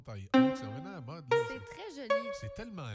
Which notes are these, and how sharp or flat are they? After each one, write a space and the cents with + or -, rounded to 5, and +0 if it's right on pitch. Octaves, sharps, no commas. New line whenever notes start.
C4 +0
A#4 +5
C#5 +15